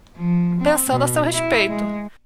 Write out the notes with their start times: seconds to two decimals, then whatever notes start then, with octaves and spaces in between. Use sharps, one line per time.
0.16 F3
0.60 C4
0.90 B2
1.32 E4
1.68 G#3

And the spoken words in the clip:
pensando a seu respeito.